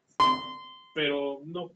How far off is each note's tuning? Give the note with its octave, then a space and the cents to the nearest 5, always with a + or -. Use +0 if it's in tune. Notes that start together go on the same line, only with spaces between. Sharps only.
C6 -20